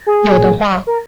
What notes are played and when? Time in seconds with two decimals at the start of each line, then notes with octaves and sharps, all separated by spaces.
0.06 G#4
0.87 A#4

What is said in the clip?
有的话，